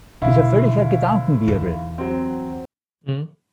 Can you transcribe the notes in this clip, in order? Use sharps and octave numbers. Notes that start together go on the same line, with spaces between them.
D#2 B2 D3 E4 F5
E2
F#3 C4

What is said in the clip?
ist ja völlig ein Gedankenwirbel. Mhm.